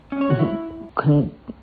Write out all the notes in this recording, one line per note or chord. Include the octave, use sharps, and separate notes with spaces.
C#4
C#5
F#4
E4